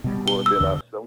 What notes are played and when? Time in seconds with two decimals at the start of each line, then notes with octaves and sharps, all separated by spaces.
0.04 B2 G3
0.28 G7
0.46 E6
0.60 D#2 D3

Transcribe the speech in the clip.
de coordenação,